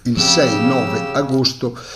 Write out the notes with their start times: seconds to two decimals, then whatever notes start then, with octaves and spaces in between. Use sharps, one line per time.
0.17 C#3 F3 C4 G4 E6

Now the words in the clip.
il 6-9 agosto